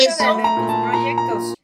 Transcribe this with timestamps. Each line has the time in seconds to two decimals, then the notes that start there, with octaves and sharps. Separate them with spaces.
0.20 A3 B5
0.44 A#5
0.57 A#2
0.69 A5
0.93 A#2 A#5
1.18 A#5
1.30 A#2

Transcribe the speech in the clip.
de, de, tus proyectos,